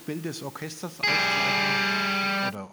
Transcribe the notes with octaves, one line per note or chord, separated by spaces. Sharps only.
G3 G#4